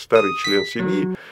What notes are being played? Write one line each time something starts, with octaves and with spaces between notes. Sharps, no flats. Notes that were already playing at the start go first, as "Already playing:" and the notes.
D#6
B6
F#3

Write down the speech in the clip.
старый член семьи,